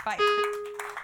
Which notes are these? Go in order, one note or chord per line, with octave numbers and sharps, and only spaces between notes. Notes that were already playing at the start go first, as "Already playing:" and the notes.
G#4